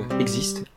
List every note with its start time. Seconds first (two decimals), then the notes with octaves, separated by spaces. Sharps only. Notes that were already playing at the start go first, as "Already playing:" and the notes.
Already playing: B2
0.10 G3 C4